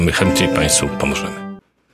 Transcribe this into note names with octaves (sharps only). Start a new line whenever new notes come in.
G2 C#4 B4 C5 E5 A5
G3 G4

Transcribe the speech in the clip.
My chętnie Państwu pomożemy.